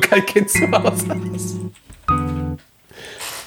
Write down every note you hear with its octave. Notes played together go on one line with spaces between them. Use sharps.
B5 G#6
G#2 F3 F#3 B6 C7 D#7
E2 D3 B3 D#6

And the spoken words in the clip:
kein Kind zu Hause hast.